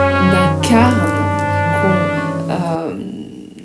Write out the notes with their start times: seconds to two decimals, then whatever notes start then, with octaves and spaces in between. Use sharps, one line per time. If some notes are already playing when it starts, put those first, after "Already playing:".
Already playing: F#2 G#3 C#4
0.09 C4
0.26 D#3
0.44 D#3
0.60 C4 D4
0.78 G2
0.95 C4
1.12 G2
1.30 G#3
1.47 G2
1.64 E3
1.82 E3
1.99 G#3
2.17 C#4